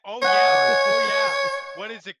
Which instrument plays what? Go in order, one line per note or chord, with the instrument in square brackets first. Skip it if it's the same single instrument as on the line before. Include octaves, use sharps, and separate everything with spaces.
[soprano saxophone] C#5 [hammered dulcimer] D#5 F#5 G#5